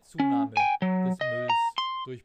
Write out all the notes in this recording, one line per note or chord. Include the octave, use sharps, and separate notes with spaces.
C#4
G5 G#5
F#3
D#5
A#5
C6